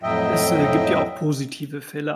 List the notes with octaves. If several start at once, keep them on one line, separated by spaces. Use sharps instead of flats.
F2 A2 F#3 D#5 E5 G5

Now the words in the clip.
Es äh, gibt ja auch positive Fälle.